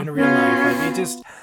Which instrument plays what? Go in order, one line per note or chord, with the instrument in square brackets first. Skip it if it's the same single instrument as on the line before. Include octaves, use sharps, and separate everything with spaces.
[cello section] B3 F4 F#4 [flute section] C#4